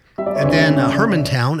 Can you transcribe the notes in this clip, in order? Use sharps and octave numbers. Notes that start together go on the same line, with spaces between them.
G3 E5
D5
C#5 E5
D2
C#3
D4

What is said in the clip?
And then uh, Hermantown.